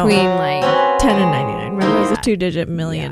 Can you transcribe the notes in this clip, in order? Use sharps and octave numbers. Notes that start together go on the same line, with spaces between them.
F#3 F#4
C4 C#4 F#4 B4
G#3
A#3 D#4 E4 C5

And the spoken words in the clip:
between like ten and ninety nine? Remember, it was a two digit million.